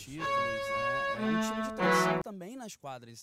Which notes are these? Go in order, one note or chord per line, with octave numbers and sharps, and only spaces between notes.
C#5
A3
E3 F#3